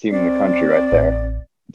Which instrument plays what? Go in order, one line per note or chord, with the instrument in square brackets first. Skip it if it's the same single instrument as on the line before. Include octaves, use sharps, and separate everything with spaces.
[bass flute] C4 [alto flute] D5
[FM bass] A1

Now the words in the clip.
team in the country right there, the